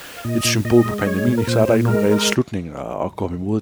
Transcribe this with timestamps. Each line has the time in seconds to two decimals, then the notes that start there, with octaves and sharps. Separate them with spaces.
0.16 F5
0.24 A#2 D#5
0.45 A#2
0.65 A#2 D#5
0.85 G#3
0.98 D#5
1.06 G#3 C#5
1.27 A#2
1.38 A#4
1.47 A#2 C5
1.68 A#2
1.88 G#3 A#4
2.09 G#3